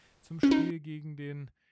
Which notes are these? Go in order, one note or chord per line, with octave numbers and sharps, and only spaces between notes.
C#4
D#4